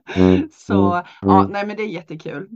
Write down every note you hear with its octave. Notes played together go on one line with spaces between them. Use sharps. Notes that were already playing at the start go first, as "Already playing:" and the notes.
F#2
G2
G2